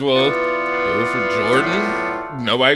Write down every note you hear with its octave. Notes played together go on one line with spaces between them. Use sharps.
E3 B3 F4 D5 F#5
A2 F#3